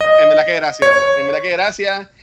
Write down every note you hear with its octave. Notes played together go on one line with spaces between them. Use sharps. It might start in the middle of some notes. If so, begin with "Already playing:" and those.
D#5
C#5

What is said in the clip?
en verdad que gracias, en verdad que gracias.